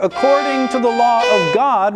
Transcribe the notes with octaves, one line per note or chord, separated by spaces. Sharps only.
G4 F5
G5
B4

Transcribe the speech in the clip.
according to the law of God